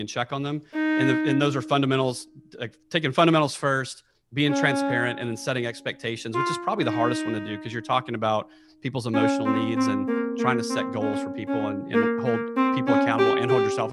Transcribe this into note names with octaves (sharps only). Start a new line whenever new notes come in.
D#4
C#4
F4
D#4
C#4
C4
C4
A#3
A#3
C4
C#4
C#4
A#3
A#3
C4
C#4
G4
G4